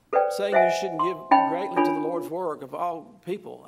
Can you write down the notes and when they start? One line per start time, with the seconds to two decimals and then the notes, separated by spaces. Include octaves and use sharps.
0.13 A4 B4 C5 D5 G5
0.52 C5 D#5 E5 F#5 G#5
0.99 C6
1.31 C#4 D#4 C#5 D#5 G5 B5
1.76 D4 F4 A4 C#5 G#5 B5